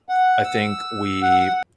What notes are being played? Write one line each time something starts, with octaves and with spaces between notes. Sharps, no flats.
F#5
E6
F#5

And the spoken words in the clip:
I think we